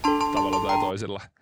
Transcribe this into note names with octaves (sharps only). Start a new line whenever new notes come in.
D4 A4 A5 C6
A5 C6
A5 C6
A5 C6
G5 A#5